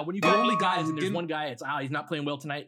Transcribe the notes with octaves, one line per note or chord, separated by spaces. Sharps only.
D#5 C#6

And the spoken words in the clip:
When you The got only eight guy guys and there's one guy, it's ah, he's not playing well tonight.